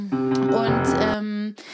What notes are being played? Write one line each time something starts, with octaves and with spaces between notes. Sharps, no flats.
C3
C3
C3
F1
C3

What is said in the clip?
Und ähm,